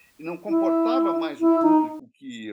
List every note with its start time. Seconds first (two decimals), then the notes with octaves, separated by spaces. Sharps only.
0.49 E4
1.40 E4
1.62 D#4